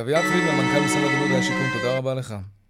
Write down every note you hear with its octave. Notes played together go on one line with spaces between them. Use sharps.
F#3 D#4 A4 B6
C5